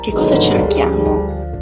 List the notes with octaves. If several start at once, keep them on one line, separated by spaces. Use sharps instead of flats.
B2 D3 D#3 F#3 G#3 G#4
G3 G#4